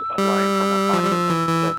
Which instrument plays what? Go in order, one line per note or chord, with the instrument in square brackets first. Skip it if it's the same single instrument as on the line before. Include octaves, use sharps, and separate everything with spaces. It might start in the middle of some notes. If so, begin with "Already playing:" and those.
Already playing: [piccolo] E6
[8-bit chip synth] G3
F3
G3
F3
E3
E3